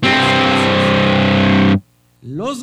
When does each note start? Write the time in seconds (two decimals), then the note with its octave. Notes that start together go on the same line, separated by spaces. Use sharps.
0.04 G2 C4